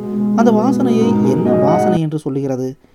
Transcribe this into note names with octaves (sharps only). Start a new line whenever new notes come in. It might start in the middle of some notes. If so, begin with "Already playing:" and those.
Already playing: B2 G#3 G#4
G#3
B2
B3
B2
G#2 A#4
G#2 G#4
F#3 D#5
G#2 F#5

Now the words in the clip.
அந்த வாசனையை என்ன வாசனை என்று சொல்லுகிறது?